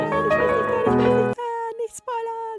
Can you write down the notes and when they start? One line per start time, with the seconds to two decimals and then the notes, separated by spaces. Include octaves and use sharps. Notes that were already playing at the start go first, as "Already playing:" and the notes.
Already playing: D#3 G#3 D#5
0.12 C#5
0.30 D#5
0.40 B4
0.49 C#5
0.67 B4
0.86 B2 G#3 B3
1.05 B4